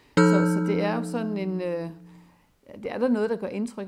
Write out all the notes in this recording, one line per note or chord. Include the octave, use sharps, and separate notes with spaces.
F3 D#4 A4 E6 F6 G6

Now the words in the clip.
Så, så det er jo sådan en... Øh, det er der noget, der gør indtryk.